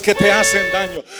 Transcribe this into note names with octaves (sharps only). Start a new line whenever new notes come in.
A4 C#5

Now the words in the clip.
que te hacen daño,